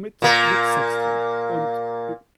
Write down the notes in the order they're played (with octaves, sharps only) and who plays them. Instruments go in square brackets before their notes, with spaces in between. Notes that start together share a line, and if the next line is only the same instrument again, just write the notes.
[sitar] A#2 A#3